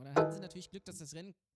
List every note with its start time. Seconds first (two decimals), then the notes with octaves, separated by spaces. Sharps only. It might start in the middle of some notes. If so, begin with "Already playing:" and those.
0.17 D#3 E3 D#4 A4